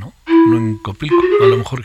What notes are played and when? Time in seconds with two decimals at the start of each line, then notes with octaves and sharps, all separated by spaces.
0.28 E4
1.10 F4
1.21 F#4
1.31 G#4
1.41 G4